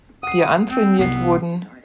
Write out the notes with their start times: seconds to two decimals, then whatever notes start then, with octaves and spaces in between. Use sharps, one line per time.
0.23 F#5 D#6 C7
0.70 C4
0.99 C2 B3 C7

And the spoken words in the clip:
dir antrainiert wurden,